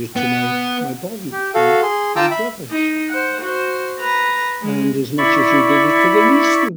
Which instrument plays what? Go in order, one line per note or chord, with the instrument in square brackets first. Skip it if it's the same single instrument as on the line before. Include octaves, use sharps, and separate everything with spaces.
[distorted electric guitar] B3 [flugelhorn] F#5
[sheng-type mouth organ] G4
F#4 A4 F5
G#4 C6
F4 G5 A5 A#5 D6 E6
E5 B5
[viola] D#4
C5 F#5
F#4 C5
B4 A#5
G#3
[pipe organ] E4 D5 B5 C#6